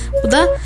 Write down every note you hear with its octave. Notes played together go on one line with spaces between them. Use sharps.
C#5